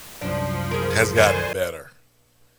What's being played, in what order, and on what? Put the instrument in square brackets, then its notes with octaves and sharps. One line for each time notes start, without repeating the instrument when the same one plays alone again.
[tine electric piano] C2 F#2 [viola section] F3 [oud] D4
[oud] G#4 A#4
[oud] D3 D#3 F#3 [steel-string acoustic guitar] A#4 D5 D#5 [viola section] C5 G#5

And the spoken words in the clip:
has gotten better.